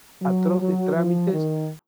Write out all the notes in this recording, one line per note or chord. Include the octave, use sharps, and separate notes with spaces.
F#3
F#3
F3
D#3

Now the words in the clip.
atroz de trámites